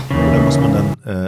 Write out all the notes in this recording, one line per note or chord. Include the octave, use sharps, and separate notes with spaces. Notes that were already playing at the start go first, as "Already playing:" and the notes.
D#2 C#3 E3